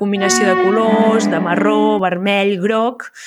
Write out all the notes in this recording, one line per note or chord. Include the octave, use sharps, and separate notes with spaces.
A#3 F#4
G3 G#3 B3 D4 E4
D4